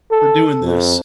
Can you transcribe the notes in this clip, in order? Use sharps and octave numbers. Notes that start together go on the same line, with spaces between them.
A4
F2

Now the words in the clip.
for doing this.